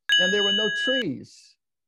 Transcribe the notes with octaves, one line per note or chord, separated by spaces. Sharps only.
G#6 F#7